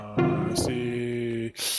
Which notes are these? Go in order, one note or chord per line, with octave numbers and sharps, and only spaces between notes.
F#2 C3 D#3 F4 F#4